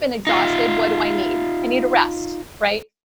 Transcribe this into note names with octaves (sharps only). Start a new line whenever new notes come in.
D#4 F4